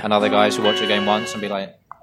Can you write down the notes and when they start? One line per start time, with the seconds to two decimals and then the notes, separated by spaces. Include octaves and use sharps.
0.20 C4 F#4 D5
0.65 C#5 G6 F#7